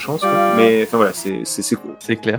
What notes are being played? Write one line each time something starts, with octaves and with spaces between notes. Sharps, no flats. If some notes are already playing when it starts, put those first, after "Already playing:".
G3 F4 D5 F5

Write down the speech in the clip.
chance, quoi. Mais enfin voilà, c'est c'est- c'est C'est clair.